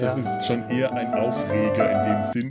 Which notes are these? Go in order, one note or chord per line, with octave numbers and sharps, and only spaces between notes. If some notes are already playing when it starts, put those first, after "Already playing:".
A2
G3 F#5
A2
E3 A3
B2 F#5
A3 E5
D3 D5
C5
A3
D5
B2 E5
F#5
A3
E5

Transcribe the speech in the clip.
Das ist schon eher ein Aufreger in dem Sinn.